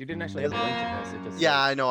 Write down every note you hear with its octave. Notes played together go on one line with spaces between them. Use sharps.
G2
F2 A#3
F#2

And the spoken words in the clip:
You didn't actually have a link to this. It just Yeah, says, I know.